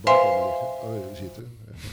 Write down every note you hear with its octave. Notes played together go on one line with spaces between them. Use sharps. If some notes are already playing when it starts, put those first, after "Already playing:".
B4 C5 E5 F5 G#5 C6